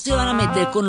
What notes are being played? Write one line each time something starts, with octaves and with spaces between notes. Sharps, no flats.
C2 G3
G#3
A#2 F3
C4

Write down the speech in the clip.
se van a meter con